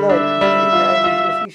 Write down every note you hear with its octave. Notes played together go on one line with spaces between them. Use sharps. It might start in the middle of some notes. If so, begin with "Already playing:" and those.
Already playing: D3 G3
D4 E5
G3
F4
F4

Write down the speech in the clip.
leuk. Nee, nee, lieve, dat is niet